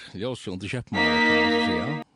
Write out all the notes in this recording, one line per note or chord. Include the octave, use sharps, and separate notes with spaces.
A#3 D#4 B6